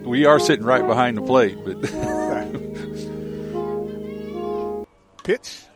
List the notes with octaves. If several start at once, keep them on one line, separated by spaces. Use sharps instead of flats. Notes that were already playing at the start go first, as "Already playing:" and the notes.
Already playing: F#2 D#3 G#3
F4 G#4
D#4 F#4
C4
D#2 D#3 G#3 D#4 F#4
F4 G#4
F4 G#4